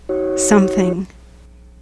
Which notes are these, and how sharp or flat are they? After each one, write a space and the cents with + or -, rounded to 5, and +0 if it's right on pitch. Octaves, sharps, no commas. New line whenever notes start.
D#4 +30 F#4 +35 C#5 -15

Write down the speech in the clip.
something